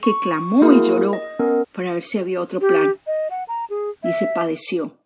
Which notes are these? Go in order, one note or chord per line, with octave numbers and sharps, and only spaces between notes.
C#6
A#3 E4 F#4 G#4 A#4
D#5
B3 C#4 A#4
G4
D#5
F#5
A#5
G#4
E5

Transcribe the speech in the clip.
que clamó y lloró para ver si había otro plan. Y se padeció.